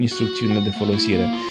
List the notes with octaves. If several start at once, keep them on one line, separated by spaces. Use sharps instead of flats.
F#4
F#5
A3
E4
A#3
F4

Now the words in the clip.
instrucțiunile de folosire.